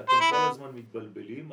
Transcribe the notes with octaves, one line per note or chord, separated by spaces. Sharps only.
C5
E4
B3